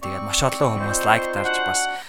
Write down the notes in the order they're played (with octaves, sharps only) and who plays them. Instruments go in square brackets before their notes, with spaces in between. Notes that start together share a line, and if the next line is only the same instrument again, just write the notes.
[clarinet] C4 [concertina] D5 C#6
[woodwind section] D#4 F4 C5
[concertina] D4 F#4 [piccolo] F#5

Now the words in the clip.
Тэгээд маш олон хүмүүс лайк дарж бас